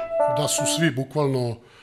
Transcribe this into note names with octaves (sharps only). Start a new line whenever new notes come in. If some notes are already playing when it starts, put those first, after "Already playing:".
Already playing: E5
D4
D4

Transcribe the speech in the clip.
da su svi bukvalno